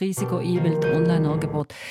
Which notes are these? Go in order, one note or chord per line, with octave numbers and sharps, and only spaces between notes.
B2 D4 G4
D#3 F3 A#3 C4 F4
C#2 F#4 G6 D#7
G3
A1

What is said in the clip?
Risiko ein, weil die Online-Angebote